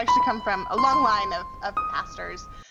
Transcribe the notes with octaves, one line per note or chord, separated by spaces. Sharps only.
B5
C6
C6
D#6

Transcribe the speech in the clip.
actually come from a long line of of pastors.